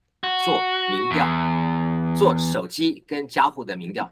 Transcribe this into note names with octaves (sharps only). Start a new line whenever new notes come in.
F#4
E2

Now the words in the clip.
做民调，做手机跟家户的民调。